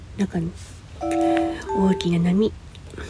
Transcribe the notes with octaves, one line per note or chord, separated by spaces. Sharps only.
E4 D5 F5 F#5
G4 A5